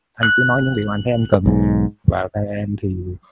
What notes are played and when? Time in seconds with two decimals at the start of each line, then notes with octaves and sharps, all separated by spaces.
0.23 F#6
1.46 B1 G#2